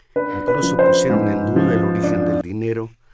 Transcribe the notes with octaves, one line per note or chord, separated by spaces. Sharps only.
D4 B4
B4
F3
C5
G#2
F3
D4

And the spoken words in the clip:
Incluso pusieron en duda el origen del dinero